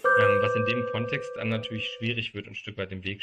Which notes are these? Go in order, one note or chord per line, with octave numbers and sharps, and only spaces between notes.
B4 C5 D6 G6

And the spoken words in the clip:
ähm, was in dem Kontext dann natürlich schwierig wird und ein Stück weit im Weg